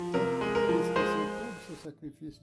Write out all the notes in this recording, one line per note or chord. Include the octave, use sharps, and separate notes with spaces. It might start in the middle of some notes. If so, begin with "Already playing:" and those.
Already playing: F3
C3 A#4
G#3
A#4
F3
G#3 C5